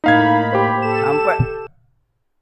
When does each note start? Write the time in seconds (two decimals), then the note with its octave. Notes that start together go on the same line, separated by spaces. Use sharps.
0.04 A2 A#3 D#4 F5 B5 G#6
0.53 G4 C5
0.82 A4 E7